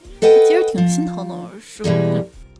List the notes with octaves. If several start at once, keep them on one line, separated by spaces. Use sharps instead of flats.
A4 B4 D#5 F#5 G5
F3
B2 E3 G3 G#3